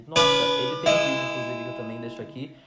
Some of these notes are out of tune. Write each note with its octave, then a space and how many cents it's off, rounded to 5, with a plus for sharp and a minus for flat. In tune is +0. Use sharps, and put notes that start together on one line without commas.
C#4 +45 B4 +0 D6 +30
G#3 -20 E4 +0